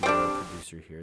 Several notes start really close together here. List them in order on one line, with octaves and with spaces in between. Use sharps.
C4 G3 D4